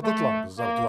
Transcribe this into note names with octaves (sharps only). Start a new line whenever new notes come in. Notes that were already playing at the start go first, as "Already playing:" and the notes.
A3
A#3